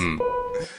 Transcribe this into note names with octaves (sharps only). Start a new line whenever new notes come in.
B4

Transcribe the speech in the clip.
ん。